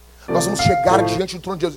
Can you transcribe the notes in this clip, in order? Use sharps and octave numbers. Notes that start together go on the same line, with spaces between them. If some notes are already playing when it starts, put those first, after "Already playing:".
C3 F3 A3 D5
F5
A2 F3 A3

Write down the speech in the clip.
Nós vamos chegar diante do trono de Deus.